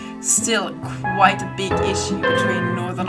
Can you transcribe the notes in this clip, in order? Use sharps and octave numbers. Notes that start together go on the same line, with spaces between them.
E4 G#5
F2 G#3 G#4 B4 A5 E6
A2 F3 B4 C5 C6 G6 A6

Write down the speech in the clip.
still quite a big issue between Northern